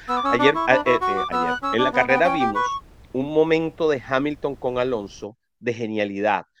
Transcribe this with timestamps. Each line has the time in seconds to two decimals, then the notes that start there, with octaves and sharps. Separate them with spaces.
0.08 B3 E6
0.17 D6
0.24 C#4 E6
0.39 D4 D6
0.54 E4 C#6
0.70 D4 B5
0.86 E4 C#6
1.01 F#4 C#6
1.17 D6
1.32 B3 E6
1.47 F#6
1.63 C#4 E6
1.78 D4 D6
1.93 B3 F#5
2.09 B3 G5
2.24 C#4 G5
2.40 G4
2.55 B4 C#6